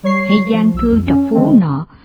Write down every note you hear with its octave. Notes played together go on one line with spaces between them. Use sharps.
G3 C#5 C#6 C7
F3
B1 E6
F2
C#4
D3 D#3 F3 G#3 A3 C4